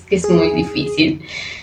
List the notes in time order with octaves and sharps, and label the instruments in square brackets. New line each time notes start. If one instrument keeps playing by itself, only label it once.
[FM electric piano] G#4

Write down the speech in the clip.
que es muy difícil.